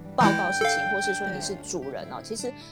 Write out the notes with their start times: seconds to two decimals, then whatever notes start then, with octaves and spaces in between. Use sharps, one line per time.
0.21 E3 G#3 E4 G5
0.61 A4 F5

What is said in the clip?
报告事情，或是说你是主人哦，其实